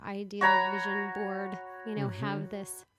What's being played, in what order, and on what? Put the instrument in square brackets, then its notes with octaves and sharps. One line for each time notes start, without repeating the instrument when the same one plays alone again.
[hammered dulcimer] F#4 C#5 A#5 B5